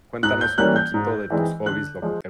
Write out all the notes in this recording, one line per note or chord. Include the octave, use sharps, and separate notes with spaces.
G#2 F#6
G6
E3 G3 A#3 C#4 F#6
G6
G#2
E3 G#3 C4 D#4
D3 F#6
F3 G#3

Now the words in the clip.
cuéntanos un poquito de tus hobbies, lo que te